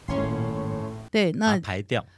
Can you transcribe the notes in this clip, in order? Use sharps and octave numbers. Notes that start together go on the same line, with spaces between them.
G#1 A2 A#3 C#4 C#5 C6